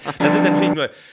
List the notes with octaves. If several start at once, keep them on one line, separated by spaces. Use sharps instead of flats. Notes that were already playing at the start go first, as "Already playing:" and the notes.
F2 D3 G3 D4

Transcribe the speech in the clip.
Das ist natürlich nur,